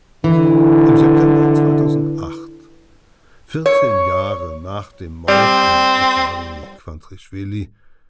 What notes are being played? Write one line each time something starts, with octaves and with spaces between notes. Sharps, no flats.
D3 E3
C#5
G3 C4